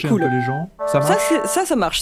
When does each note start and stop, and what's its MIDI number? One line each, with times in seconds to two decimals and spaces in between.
0.20 0.61 79
0.80 1.64 57
0.80 1.54 74